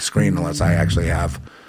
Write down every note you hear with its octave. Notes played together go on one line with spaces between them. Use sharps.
D3
B1 G2 E3
D#1 C2 A#2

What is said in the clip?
screen unless I actually have